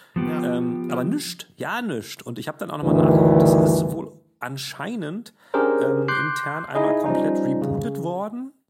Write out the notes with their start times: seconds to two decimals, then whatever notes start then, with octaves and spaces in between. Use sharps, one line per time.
0.16 F3 B3 G4
2.84 D2 G2 D#3 E3
5.54 C#4 D4 G4 G#4 A#4 C5
6.08 C6 D6 F#6 G6 C7
6.75 D#4 E4 G#4 D#5
7.06 F3 G3 C#4 D#4
7.62 C#3